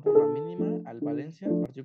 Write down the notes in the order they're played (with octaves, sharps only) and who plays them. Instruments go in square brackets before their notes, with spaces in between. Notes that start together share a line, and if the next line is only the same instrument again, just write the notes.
[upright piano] G#4
D3 A4
F3 A3 D4
D3
F3 A3 D4